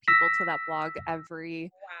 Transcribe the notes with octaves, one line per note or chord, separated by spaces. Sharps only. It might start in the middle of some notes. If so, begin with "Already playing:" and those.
E6 A#6 B6